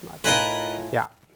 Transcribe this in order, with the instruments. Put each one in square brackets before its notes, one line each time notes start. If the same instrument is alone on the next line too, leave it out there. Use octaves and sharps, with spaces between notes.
[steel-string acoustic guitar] A2 F4 G#5 [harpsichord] D#4 A#4 B4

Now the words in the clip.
Maar ja,